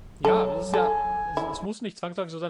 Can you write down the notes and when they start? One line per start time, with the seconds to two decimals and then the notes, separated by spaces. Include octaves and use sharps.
0.25 F#3 A4
0.74 A4 G#5
1.37 E4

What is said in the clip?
ja, das ist ja, es, es, muss nicht zwangsläufig so sein.